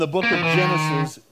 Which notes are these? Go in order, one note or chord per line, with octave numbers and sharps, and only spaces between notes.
A#3
F3
E3
D#3